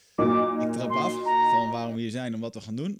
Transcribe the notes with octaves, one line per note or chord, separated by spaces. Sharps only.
A#2 F#3 A#3 D#4 D6
C6
A#5